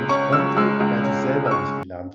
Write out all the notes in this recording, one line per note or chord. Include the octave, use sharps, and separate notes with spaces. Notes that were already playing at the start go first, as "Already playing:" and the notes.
Already playing: C#2 G#3
C#4 C#6
C#3 E6
G#3 E6
C#2
C#4
C#3
E6
G#3 C#6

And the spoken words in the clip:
nicht konnte, weil sie es selber nicht gelernt